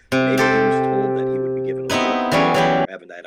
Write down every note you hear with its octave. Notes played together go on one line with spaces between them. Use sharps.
C3
G4 A4 C5
B3 C4 D#4 E4 B4
E3 F#3 G3 C#4 G#4
E3 F#3 G4